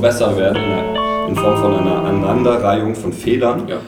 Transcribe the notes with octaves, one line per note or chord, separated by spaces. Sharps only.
A2
F#3 A3 A4
D5 C#6
E3 D#4 G4 D#6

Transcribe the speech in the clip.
besser werden in einer in Form von einer Aneinanderreihung von Fehlern, ja.